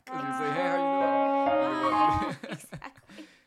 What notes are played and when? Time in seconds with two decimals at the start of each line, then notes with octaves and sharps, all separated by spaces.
0.09 C4
0.55 C#4
1.01 C5 D#5
1.46 D#4 C#5 F5
1.83 C#6
1.92 G#5 C6